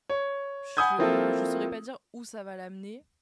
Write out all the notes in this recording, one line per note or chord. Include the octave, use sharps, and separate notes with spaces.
C#5
F#5 G#5 B5 D#6 G6 G#6
F3 A#3 C4 E4 F4 A4